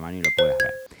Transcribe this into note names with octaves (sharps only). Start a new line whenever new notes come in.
C7
C5
G#6